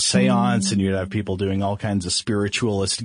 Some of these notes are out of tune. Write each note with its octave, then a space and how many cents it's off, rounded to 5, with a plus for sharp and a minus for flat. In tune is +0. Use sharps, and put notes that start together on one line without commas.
G3 -15